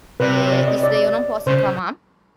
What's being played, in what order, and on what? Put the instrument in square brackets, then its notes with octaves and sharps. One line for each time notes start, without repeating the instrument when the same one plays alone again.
[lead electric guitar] C3 [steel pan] B4
[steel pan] C#5
D5
D#5
D5
[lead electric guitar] C#3 [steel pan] C5